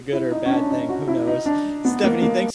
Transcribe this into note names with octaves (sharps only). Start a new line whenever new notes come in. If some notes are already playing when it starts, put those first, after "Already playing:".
E4
D#4
C#4
D4
D4
D#4
F#4
E4
D#4
D4
B3
A#3
A#3